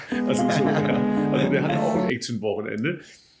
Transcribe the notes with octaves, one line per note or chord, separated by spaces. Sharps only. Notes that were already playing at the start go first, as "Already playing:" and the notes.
G#3 B3
F4
D3
B3
D3
F#3
A3 F4
F#3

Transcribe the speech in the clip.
Also so, ja. Also der hatte auch ein Action-Wochenende.